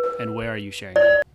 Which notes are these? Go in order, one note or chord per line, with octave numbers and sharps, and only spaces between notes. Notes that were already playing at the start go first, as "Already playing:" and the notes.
Already playing: B4
D5